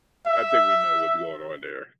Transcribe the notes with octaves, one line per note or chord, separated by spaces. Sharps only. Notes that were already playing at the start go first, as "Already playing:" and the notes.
E5